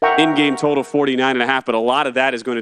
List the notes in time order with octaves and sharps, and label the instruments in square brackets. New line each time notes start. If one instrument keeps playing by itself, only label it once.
[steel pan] A#4 E5 F#5 G5 A#5 C#6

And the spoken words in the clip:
In game total 49 and a half, but a lot of that is going to